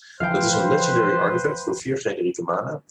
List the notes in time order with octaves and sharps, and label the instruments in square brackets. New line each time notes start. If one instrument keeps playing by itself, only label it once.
[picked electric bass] C#3 E3 F3 [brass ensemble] B4 C5 [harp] F5 G5